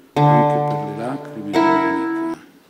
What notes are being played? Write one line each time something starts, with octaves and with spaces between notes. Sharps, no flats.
D3
E4 A#4 F#5